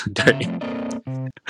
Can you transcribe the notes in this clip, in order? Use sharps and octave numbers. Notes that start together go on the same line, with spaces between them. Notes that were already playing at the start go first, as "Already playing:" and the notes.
C#3 E5
F3 G3 A3 C4
A#3 C4 A4 A#4 D5 D#5
C3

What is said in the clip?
对，